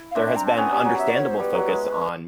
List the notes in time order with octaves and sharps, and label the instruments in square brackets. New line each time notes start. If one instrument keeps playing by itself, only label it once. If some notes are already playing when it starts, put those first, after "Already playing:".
Already playing: [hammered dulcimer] E4
[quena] F5
[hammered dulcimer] C4 D4 [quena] E5
[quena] E5
A#5
A5
[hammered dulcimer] B3 C#4 [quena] G#5
[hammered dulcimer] G3
F#3
[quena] E5
D5
C#5
C5
[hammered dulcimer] G3 [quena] B4
[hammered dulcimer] F#3
G#3